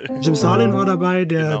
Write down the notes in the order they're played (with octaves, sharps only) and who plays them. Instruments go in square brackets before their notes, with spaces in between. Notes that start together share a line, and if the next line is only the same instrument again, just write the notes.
[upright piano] C4
A3
[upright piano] A#2 [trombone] G3
[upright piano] G4
C4